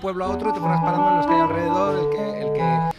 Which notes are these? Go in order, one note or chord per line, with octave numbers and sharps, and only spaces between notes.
E2
D4
E3
D4
D4
E4
G2
D4
D3
G#3
D3
E3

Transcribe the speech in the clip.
pueblo a otro y te fueras parando en los que hay alrededor, el que, el que